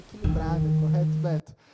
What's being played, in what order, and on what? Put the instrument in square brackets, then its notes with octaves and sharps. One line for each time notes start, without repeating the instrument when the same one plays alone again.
[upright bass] D#3